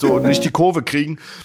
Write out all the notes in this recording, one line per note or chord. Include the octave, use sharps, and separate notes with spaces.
C2 C#4
A#2 F3 C#4